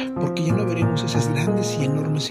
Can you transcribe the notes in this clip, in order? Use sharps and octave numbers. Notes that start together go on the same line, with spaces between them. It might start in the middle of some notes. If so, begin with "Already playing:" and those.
Already playing: C4
F3
A#2
A#2
A#2
G#3
C4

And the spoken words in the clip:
porque ya no veremos esas grandes y enormes